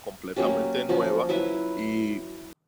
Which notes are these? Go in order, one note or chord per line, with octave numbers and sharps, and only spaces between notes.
F#3 A#3 C#4 G4
F3 F#3 C#4 F#4
F#3 E4 B4 E5